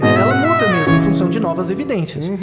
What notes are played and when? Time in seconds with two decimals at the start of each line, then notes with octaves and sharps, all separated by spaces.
0.02 G#2 B2 D#5
0.16 E5
0.31 F#5
0.45 E5
0.59 D#5
0.73 C#5
0.87 C#3 E3 C#5